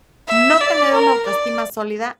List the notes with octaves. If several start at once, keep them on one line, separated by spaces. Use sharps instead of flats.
E5
D5
A#4
D5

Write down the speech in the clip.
no tener una autoestima sólida